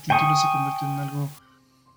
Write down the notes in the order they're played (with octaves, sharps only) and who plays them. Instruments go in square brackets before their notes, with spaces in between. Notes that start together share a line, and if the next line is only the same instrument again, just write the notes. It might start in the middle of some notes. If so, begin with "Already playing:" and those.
[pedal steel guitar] G5 G#5 C#6 D#6